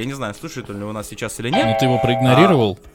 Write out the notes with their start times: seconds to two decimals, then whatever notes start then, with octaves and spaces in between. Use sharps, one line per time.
1.54 C#5 D5 E5 G5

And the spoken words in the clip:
Я не знаю, слушает он ли у нас сейчас или нет. Ну ты его проигнорировал?